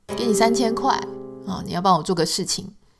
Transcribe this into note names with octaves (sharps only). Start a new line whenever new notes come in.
C3 G3 G#3